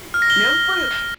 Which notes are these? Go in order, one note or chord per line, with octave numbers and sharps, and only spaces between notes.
F6
A#6
G7